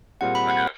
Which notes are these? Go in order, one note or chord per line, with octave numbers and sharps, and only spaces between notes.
A#2 G3 C4 F4 G#4 F#5
B5
F#5